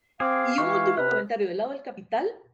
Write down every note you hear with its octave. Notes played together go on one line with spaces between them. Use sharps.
C4 G#4 F5 D6
E3 G#3 G4 C#6
C3 B4 F6 F#6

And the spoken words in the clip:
Y un último comentario del lado del capital